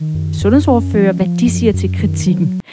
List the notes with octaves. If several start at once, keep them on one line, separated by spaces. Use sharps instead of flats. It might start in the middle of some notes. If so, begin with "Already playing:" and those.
Already playing: D#3
F#2
F#2
C#4
F3
F3
F#2
F#2
D#3
F#3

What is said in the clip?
sundhedsordfører, hvad de siger til kritikken.